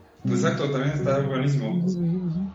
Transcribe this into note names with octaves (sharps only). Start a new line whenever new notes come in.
B2 G3 C4
B2 F#3 C4 F#4